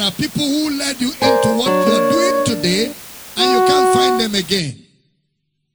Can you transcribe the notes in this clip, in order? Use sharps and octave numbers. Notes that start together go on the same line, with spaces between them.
A#4 C5 D5 G#5
F#3 D4 C#5
A#3 D4
F#4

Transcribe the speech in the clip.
are people who led you into what you are doing today and you can't find them again.